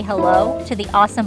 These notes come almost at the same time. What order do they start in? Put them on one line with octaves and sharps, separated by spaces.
E4 C5 D#5 E5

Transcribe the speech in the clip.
hello to the awesome